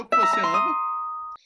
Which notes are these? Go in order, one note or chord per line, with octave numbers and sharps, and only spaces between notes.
E5
A#5
A#5
C6
D#6